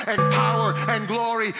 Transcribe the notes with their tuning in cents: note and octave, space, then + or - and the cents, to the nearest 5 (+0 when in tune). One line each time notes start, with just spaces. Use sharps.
D3 +0 D6 +0